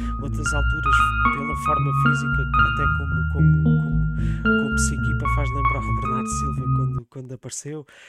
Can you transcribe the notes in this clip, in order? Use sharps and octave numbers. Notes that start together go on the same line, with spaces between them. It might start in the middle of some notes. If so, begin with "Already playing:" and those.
Already playing: A1 A2 A#3 D#6
A2
A#1 F6
A#1
D#6
F6
A2 D#6
A#3 C#6
C#2
D#6
C#3
A#3 F6
A#1
D#6
A2 F6
D#2
D#2
D#3
A#3
A1
A2
A3 F6
C2
A#2
A#1 C#6
A#1
C#6
A2
A3 D#6
C#2
C3